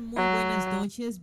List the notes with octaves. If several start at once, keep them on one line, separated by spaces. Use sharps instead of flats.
F#3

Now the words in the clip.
Muy buenas noches.